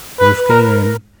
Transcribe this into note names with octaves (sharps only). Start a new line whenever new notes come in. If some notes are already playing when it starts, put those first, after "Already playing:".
B4
A#4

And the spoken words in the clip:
Wolfgang Rihm,